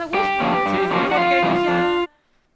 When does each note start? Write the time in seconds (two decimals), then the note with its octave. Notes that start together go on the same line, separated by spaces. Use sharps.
0.14 G2 G4 G5
0.40 D3 F3 A#3 C#4
0.66 G2
0.91 D3 F3 A#3 C#4
1.11 F#5
1.17 F2 F4 F5
1.42 C3 E3 G3
1.68 F2